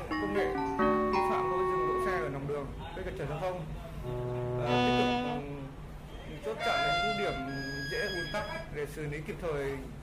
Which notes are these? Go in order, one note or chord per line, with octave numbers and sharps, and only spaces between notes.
D#4 C#6 A#6
G4 F#5
C#4 A5
A3 D4 F#4 D5
G5 A#5 B5
B2
B3
F5
G#6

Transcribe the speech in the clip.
công, nghệ vi phạm lỗi dừng đỗ xe ở lòng đường gây cản trở giao thông. À, tích cực ừ, chốt chặn những điểm dễ ùn tắc để xử lý kịp thời